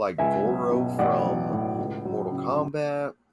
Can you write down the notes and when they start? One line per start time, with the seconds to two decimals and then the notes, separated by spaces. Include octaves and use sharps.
0.18 C#2 E5 G#5
0.45 F#3
0.72 B2
0.99 A1 D5 F#5
1.25 F#3
1.53 A2
1.79 C#2
2.05 F#3
2.32 C#3